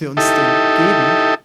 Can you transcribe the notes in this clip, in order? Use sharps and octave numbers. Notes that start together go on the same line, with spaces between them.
D#4 E4 G4 A4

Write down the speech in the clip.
wir uns den geben